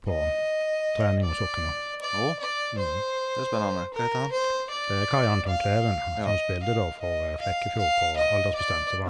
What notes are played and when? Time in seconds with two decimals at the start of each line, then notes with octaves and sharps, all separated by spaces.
0.10 D#5
1.24 D5
2.01 D5
2.39 D5
2.78 C5
3.94 A#4
4.32 C5
4.71 D5
5.47 F5
6.25 D#5
6.63 F5
7.01 D#5
7.40 F5
7.78 F5
8.17 D#5
8.55 D5